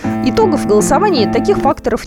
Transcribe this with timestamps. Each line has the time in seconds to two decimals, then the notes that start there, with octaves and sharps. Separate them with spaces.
0.04 A2
0.41 A2
0.79 F3
1.17 A2
1.55 A#2